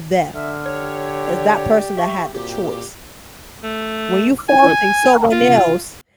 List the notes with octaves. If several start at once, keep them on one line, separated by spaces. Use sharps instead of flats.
D3 E5 F6
G4 C#5
D5
E5 C#6
A#2 C4 F#4 G4
A3
G#5
F4